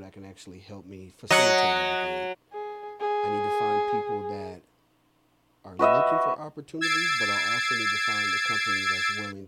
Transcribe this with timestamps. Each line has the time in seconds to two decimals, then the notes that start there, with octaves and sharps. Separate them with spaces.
1.30 F#3 D#5 F#5
2.53 G#4
3.00 G#4
5.79 F#4 B4 D#5 E5
6.81 E6 G#6 A6 C7 D7